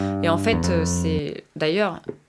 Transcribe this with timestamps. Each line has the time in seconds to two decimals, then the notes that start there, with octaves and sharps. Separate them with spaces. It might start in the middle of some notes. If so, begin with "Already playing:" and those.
Already playing: G2
0.53 E2
0.64 F2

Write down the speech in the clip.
Et en fait, euh, c'est d'ailleurs